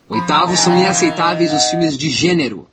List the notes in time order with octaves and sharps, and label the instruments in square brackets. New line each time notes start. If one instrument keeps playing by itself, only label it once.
[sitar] F3 [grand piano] B5
[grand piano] A#5
[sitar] D#3 [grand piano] A5
[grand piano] G#5
[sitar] E3
[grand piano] G5
[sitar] F#3 [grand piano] F5
[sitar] F3
E3
D#3
[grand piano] F#5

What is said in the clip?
Oitavo, são inaceitáveis os filmes de gênero.